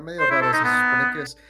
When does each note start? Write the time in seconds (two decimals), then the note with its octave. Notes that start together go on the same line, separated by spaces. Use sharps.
0.20 C5
0.31 E4
0.42 A4
0.53 D#4
0.64 B3